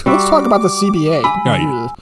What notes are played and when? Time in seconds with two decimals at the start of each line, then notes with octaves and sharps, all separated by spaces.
0.06 G3 F#4 E5 D6
1.24 G#5 B5 E6